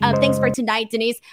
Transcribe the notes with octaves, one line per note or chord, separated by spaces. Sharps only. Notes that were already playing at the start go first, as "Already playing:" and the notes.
Already playing: F#2 C#3 G#3
C5 D#5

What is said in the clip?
Uh, thanks for tonight, Denise.